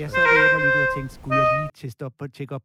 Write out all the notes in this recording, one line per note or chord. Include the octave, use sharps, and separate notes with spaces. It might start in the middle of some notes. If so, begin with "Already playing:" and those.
C5
A#4
C5
C5
D#5